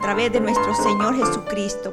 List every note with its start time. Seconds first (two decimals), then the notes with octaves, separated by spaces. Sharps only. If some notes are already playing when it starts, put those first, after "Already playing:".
Already playing: C6
0.13 G2
0.34 D3 G#3 C4
0.47 A#5
0.56 G2 C6
0.71 A#5
0.78 D3 G#3 C4
0.86 C6
1.00 D2 D#6
1.22 D3 F3 D6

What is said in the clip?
través de nuestro Señor Jesucristo,